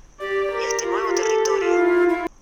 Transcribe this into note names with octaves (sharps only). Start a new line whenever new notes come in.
G4 D5
A#4
F4
G4
F4
G4 A4
G4
F4
E4
E4